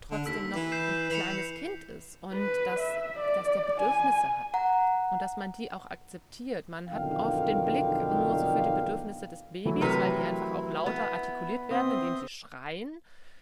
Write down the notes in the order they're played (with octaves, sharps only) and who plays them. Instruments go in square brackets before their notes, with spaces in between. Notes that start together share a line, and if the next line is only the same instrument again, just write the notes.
[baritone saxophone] D3
[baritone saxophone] D#2 [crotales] E6 B6
[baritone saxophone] E3
[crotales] G6 C7 E7
[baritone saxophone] E3 [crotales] C#7 F7 F#7
[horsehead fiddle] B4
E5
D5
G#5
[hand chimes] F#5 A#5
[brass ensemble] B1 F2 D3 D#3 F5 G5
[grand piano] E3 F#3 A3 [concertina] E4
[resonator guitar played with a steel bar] C3 A#4 B4
B3
[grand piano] C4 C5 [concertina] E5 C6 D#6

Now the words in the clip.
trotzdem noch ein kleines Kind ist und dass, dass der Bedürfnisse hat und dass man die auch akzeptiert. Man hat oft den Blick nur so für die Bedürfnisse des Babys, weil die einfach auch lauter artikuliert werden, indem sie schreien.